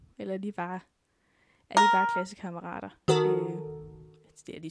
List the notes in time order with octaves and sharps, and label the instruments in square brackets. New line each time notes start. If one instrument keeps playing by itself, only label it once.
[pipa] A#4
[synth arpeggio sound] D#3 F#4 A4 A#4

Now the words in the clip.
eller er de bare, er de bare klassekammerater? Øh, det er de